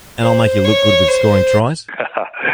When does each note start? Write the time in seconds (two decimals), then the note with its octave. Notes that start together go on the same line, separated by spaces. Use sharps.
0.22 C5
0.65 C#5
1.08 C5